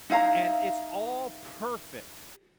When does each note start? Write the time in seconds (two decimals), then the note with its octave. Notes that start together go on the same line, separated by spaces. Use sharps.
0.10 D#4 E4 F5 A#5